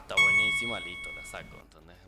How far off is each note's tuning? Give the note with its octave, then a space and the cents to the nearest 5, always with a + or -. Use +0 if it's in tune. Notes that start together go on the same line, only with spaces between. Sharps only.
C#6 -5